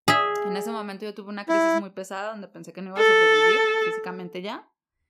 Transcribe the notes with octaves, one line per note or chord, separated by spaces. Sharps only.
G#4 E5
E4
A4